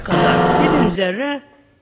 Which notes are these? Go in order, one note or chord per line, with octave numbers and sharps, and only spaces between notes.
D#2 F3